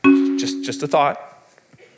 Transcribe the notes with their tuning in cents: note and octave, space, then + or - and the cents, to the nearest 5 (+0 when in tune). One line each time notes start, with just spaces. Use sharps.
C#4 +0 F#4 +10